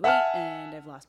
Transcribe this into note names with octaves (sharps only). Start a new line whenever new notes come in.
E5 F#5 G#5 A5 F6